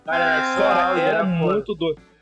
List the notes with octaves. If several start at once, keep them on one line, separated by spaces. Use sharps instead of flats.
C4 C5 F5 G5 G#5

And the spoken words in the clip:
Cara, era só Cara, áudio, era era muito doido.